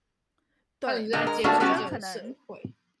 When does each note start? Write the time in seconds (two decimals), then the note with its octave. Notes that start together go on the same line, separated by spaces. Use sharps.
1.13 A#2 D3 G#3 B3
1.27 G#3 A#4
1.44 G3 A3 A#3 D4 F#4
1.60 G3 B3 C#4 F#4 G4 B4
1.74 B2